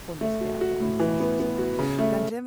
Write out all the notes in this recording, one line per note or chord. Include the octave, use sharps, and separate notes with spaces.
A3
F#4
F#4
A2
E3
B3
B3
F#4
C#3
A3